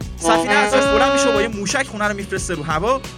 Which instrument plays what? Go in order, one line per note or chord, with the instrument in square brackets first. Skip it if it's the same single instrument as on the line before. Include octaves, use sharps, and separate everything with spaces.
[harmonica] E3
G#3
G#3 C#4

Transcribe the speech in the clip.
سفینه از جاش بلند میشه و با یه موشک خونه رو میفرسته رو هوا